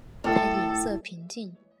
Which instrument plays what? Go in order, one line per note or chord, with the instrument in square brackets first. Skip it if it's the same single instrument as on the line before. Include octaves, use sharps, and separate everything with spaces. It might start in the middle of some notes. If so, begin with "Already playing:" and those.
[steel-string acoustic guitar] A2 [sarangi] A4